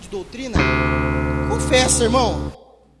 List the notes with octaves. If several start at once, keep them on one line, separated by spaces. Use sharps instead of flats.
D2 C3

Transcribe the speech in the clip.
de doutrina. Confessa, irmão,